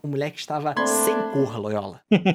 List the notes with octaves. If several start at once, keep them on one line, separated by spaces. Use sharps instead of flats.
A3 A#3 C4 D4 D5 B5 C6 G#6